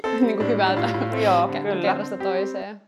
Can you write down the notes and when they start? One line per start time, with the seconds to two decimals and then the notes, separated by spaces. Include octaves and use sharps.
0.04 C4 A4
0.22 G3
0.40 A2 D4
0.58 G3
0.66 D4
0.77 A2 F4
0.94 A2
1.12 C4
1.30 G3
1.49 D3
1.66 D3
1.84 C4
2.02 C4
2.19 G3 G4
2.37 C4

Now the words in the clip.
niin kuin hyvältä Joo, kyllä. kerrasta toiseen.